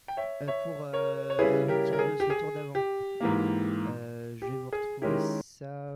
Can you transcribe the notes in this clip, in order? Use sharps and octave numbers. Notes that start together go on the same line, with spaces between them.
G5
C#5 E5
C#5 E5
A#4 C#5
C#5
C#3 G3 C#4 E4 G#4 B4
G4 A#4
A#4
G#4
G4
G#4
G4
G#2 E3 A#3
G4
G#4
D#3 G#3 C#4 E4 G4 A#4